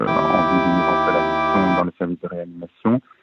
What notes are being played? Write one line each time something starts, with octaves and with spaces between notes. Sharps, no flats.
D#2 E4 G4 G5 D6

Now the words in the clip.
en vue d'une éventuelle admission dans le service de réanimation,